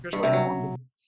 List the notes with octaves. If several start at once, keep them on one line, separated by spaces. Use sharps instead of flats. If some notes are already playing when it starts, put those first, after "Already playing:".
G2
C3
F#3